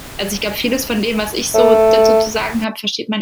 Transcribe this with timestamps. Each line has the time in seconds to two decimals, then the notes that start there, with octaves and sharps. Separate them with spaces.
1.55 A3